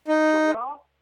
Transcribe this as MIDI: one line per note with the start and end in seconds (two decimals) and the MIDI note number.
0.08 0.51 63